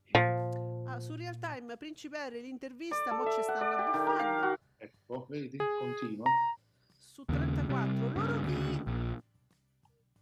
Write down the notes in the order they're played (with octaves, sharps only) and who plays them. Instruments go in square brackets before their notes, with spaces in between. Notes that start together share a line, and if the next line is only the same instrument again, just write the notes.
[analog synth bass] A#2 [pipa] F3
[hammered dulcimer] D5
A4
E5
F#5
D5
G4
D#3
A#4
F5
F#4
[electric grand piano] G#4
A#5
[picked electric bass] D#2 C#3
C3 G3
G2 C#3
D2 C#3
A#1